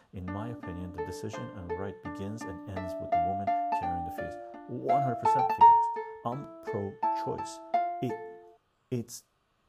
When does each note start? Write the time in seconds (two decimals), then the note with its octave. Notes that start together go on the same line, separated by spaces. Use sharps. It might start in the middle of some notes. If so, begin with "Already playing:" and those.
0.28 D4
0.63 D4
0.98 A4
1.33 D4 C5
1.69 A4
2.05 D4
2.41 D4
2.76 D4 E5
3.12 D4 F5
3.47 D4 F5
3.72 A5
3.83 D4 G5
4.18 F4 D5
4.54 D4
4.89 E4 F5
5.25 A4 A5
5.39 G5
5.49 A5
5.61 A4 A#5
5.96 A4
6.32 E4
6.67 A4
7.02 E4 A5
7.38 E4 A5
7.74 F4 F5
8.09 A4